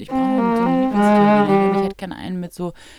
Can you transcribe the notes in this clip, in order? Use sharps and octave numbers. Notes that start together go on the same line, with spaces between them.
C4
A#3
C4
G#3
G3